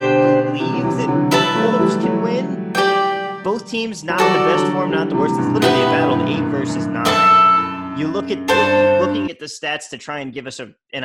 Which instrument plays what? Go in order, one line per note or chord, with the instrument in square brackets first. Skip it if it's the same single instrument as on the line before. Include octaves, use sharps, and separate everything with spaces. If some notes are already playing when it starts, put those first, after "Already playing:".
Already playing: [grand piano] B2 D3 [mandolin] D4 G4 C5 G5
[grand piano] C3 E3
F#3
C3 E3
D3 F#3
[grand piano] E3 G3 [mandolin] E4 B4 E5 A5
[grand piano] F#3 A3
E3 G3
F#3 A3
[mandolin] G4 D5 G5
[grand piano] F#3
[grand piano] E3 G3 [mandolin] F#4 A4 D5
[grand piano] D3 F#3
E3 G3
A2 C3
G2 B2
[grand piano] A2 C3 [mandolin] B3 E4 G4 B4
[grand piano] G2 B2
F#2 A2
F#2
F#2
[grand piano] F#2 [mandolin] E4 A4 E5 A5
[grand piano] G2 [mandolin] D4 A4 C5